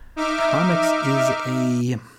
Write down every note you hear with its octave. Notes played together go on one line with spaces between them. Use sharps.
D#4 E5 D6 F6